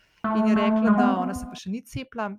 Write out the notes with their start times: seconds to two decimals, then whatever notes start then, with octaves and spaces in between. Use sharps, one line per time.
0.24 A3
0.56 A3
0.87 G#3
0.98 B3
1.08 C4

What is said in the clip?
In je rekla, da ona se pa še ni cepila.